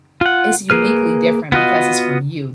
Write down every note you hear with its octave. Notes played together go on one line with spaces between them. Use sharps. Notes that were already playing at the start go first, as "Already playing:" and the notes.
F4 F#5
A#3 G#4 B4 F6
B3 F4 F#4 D#5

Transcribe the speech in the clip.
It's uniquely different because it's from you.